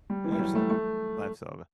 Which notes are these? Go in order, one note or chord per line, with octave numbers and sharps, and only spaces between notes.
G3
E3
G3
F#3
A3
A3